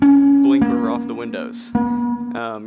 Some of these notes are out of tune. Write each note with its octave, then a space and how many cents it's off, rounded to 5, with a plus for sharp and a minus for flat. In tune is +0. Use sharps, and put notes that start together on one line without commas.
C#4 +15
A#3 +35
B3 -45